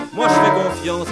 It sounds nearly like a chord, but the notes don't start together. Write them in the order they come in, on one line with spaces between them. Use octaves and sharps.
D#4 D3 F#3 E4